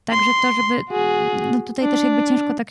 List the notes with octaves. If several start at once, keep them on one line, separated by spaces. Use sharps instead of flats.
C6
F#4 G#4
D4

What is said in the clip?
także to, żeby, no tutaj też jakby ciężko tak